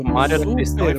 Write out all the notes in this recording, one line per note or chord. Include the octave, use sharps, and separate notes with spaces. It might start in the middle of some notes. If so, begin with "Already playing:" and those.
D2 D4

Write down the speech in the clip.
O Mario Super.